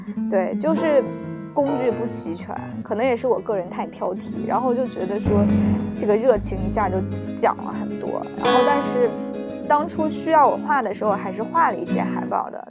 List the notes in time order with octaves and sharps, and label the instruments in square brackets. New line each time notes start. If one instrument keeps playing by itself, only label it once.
[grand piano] A3 C4 E4 A#4 C5
F4 A4 A#4 D#5 F#5
[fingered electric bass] G1 F#2 C#3 G#3
[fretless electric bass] G#1
G2
[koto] B3 C#4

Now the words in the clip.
对，就是。工具不齐全，可能也是我个人太挑剔，然后就觉得说，这个热情一下就降了很多。然后，但是当初需要我画的时候，还是画了一些海报的。